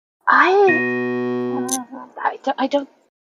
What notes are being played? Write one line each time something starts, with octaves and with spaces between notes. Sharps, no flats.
B2 A#6 D#7